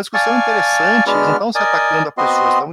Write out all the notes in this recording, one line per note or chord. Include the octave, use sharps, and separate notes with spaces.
D5 F5 G#5 A5 C#6
G#3 B3 D4 F#4 F6
A#4 D5 D#5 G#5
B3 C4 F#4 D#5 C6